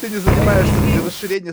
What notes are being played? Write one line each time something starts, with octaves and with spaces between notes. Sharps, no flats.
D#1 C#2 G#2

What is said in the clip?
ты не занимаешься для расширения